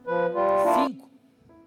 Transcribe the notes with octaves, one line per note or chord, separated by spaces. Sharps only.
F3 B4
G3 F4
A#3 D4 E4 F4